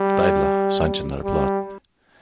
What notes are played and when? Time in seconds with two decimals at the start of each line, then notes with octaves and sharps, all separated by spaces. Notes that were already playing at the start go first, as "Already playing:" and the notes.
Already playing: G3
1.24 G3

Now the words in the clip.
deila sanjinar platen.